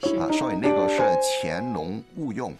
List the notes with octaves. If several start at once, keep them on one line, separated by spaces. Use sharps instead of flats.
E4 C#5
D#4
D4 G4 D5
C5 G#5